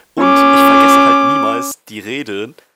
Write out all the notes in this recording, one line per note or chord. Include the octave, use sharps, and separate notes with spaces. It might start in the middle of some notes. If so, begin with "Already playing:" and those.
C#4 D6